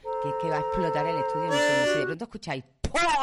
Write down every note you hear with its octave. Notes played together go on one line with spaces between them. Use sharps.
A4 C5 A#5
D4 D5
F#4 G4 F#6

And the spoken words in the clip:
que es que va a explotar el estudio en un segundo. Si de pronto escucháis.